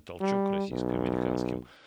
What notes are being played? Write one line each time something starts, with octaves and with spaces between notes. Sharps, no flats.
G3
B1